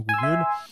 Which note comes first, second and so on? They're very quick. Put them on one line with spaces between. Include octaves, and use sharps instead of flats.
G#5 E6 C6 E5